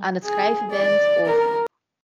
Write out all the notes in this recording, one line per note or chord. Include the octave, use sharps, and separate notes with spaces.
G#4
D5
A#4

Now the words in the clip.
aan het schrijven bent? Of...